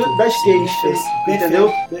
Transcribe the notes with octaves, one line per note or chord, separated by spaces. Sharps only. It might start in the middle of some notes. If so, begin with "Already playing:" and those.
Already playing: A#5
A#5
A#5
G#5
G#5
G5